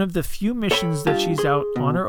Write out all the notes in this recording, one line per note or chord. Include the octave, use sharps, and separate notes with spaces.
A4 C#5 G5 B5
G2 F4 G4 A5
G#4 C6
B2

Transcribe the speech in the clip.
of the few missions that she's out on her